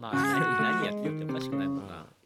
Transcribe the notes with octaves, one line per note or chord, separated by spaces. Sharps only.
C#3 F#4
G#4
F#4
A3
G#3
D#3
C3
C#3